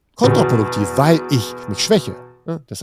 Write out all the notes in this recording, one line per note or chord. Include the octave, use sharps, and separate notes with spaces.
E2 B2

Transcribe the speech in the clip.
kontraproduktiv, weil ich mich schwäche. Ne? Das